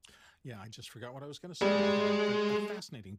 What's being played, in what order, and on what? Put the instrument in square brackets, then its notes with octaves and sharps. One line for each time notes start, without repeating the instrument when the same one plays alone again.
[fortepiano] G3 [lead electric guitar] G#3